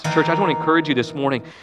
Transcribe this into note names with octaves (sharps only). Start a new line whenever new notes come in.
D#3 E3 A#3 D#4 E4